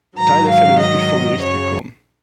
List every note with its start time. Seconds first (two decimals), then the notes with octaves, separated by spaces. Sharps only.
0.18 G#2 D#3 F#3 A#5
0.49 F5
0.80 D#5
1.42 F#2 C#3 F#3 C#5